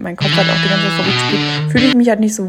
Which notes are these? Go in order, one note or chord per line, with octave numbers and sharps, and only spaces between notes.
D3
E3
B2
D3
D3